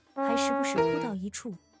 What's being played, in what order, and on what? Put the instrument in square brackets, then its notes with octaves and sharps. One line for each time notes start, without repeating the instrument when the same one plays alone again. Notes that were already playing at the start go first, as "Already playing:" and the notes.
[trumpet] C#4
[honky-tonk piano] E3 A#4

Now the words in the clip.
还时不时扑到一处，